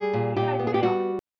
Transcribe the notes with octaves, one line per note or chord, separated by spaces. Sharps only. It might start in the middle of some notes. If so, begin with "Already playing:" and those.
Already playing: G3 G#4
A#2
A#2 G4
B3
G#4
G4
G3 F#4